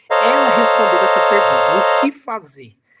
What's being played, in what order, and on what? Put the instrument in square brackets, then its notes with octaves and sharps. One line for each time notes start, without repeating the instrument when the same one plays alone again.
[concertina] A4 C5 C#5 D#5 F5 A#5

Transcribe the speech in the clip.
ela respondeu essa pergunta: o que fazer?